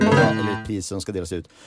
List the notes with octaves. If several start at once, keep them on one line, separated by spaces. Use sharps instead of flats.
G#3
A3
C#3
D#3
A2